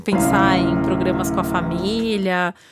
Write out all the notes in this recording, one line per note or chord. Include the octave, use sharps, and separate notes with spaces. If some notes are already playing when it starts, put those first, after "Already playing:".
D1 C2 C#4 F5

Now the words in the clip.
pensar em programas com a família